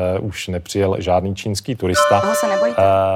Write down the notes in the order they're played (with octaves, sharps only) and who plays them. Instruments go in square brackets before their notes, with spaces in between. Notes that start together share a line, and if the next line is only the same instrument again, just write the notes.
[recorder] D5 [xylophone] C6 E6 F#6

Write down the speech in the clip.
už nepřijel žádný čínský turista. Toho se nebojíte?